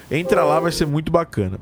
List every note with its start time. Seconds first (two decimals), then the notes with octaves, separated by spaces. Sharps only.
0.24 F2 D#3 A#3 G4 C5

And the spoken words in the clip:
Entra lá, vai ser muito bacana.